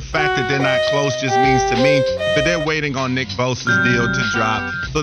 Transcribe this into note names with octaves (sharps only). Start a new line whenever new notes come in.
F#4
D#5
G4
C5
D#5
C3 F#3 G3 F6 G6
B3 G4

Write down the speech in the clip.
fact that they're not close just means to me that they're waiting on Nick Bosa's deal to drop so